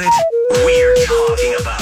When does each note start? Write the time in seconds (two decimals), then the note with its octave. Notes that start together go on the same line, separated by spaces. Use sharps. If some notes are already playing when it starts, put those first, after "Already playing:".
0.06 A#5
0.19 E5
0.31 A#4
0.45 B4
1.10 A#4
1.37 B4